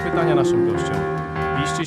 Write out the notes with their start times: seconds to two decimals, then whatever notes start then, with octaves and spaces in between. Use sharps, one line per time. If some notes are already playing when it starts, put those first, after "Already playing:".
Already playing: D#2 A#6
0.13 F3
0.34 F3
0.55 C#3
0.74 D#2
0.96 D#2
1.15 D#2
1.36 D#2
1.56 D#2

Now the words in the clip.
pytania naszym gościom, piszcie